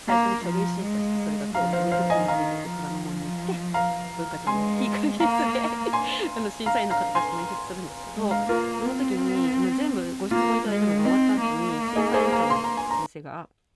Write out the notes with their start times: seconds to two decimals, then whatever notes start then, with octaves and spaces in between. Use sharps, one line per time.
0.08 A#3 F5 A#5
0.45 F3
0.83 G#3
1.54 F3 F5 A#5
1.73 C5 F5
1.92 C5 F5
2.10 D#5 G#5
2.28 D#3 F5 A#5
2.64 F3
3.74 F5 A#5
4.47 G#3 G#5 C6
5.20 A#3 F5 A#5
5.93 G#5 C6
6.66 F5 A#5
6.91 F5 A#5
7.15 G#5 C6
8.13 G#3
8.31 F5 A#5
8.49 A#3 F4 A#4
8.86 C4
10.31 A#3 F4
10.69 G#3
11.05 C4 D#4
11.41 A#3
11.96 D#4 G#4
12.14 G#4 C5
12.32 F5 A#5
12.50 C6
12.64 A#5
12.77 G#5
12.91 A#5